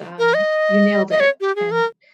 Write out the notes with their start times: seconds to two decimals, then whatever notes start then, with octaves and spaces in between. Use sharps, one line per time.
0.19 A#4
0.34 D#5
1.10 D#5
1.20 C#5
1.41 G4
1.56 G#4
1.71 A#4